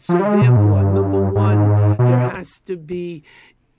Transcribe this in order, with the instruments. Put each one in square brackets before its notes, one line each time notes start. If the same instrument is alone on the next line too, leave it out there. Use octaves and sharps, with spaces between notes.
[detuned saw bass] F3
G3
G#3
B2
G#2
G2
G#2
B2